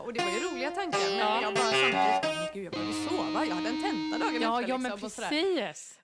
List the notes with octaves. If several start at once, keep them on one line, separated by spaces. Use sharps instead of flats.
F4
G3
A3
C3
F#2
D#4
D#4 C5